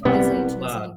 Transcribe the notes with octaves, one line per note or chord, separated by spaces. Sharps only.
C2 C3 G3 B3